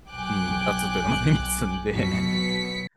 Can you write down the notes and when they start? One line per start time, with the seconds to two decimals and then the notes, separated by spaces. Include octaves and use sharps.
0.10 B1 G5 G#5 D6 F#6
1.93 B2 F#3 B6 C#7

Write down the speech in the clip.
うん。立つっていうのもありますんで、うん